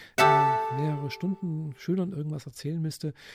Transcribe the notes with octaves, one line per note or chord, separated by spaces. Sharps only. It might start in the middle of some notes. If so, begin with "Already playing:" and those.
G4 A4 E5 F#5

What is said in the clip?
äh, mehrere Stunden Schülern irgendwas erzählen müsste,